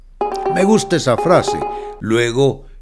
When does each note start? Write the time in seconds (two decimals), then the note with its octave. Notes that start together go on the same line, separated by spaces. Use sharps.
0.21 G#4
0.32 G4
0.46 G4
0.61 G4
1.18 G#4
1.33 G4
1.48 G#4
1.62 G#4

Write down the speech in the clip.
Me gusta esa frase, luego